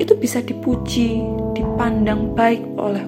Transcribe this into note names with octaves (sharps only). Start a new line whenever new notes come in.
C2
A3
G1 C2 A2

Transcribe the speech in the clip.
itu bisa dipuji, dipandang baik oleh